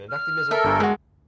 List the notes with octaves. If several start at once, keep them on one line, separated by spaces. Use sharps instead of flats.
F6
A4 A#4 E5
G1 G2 G#5
G#3 E4 F#4